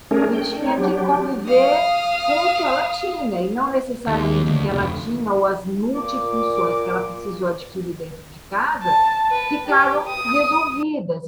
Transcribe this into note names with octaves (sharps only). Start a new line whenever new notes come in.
A3 C#4 D4 G#4 A#4
G5
C4 C#5
F#3 D4 G4
F5 D#6
D#2
D2
F1
A#2 D6
A5
B4
G4
D#6